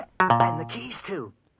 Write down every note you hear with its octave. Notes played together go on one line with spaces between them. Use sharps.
F#3
A#2
A#2